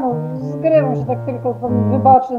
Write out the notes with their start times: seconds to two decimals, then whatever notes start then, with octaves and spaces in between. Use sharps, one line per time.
0.10 D#3
0.41 D3
0.72 D3
1.03 A#2
1.66 G#2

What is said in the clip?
no, zgrywam się tak tylko, pan wybaczy,